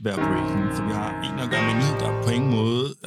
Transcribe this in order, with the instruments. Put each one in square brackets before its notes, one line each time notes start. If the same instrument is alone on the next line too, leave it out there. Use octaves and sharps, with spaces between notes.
[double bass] A#1 C4 [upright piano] F#2 D#3
[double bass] A1 [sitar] D#3 F3 G3 [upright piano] A#6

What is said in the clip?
være breaking, for vi har en at gøre med en nyhed, der på ingen måde